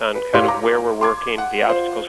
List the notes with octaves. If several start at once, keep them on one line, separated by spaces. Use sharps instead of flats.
B4
A2 G4 C#5 F5 C6
A#5 D6
C6 D6 G#6
F#5
F4 C5